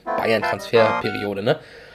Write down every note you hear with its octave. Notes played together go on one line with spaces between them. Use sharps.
A3 B3 C4 E4 F4
G4
F4 B4 E5 G5 A5 C6
G3 D#5
A#2 F3 A#3 A#4 C6 D#6
F#5 F6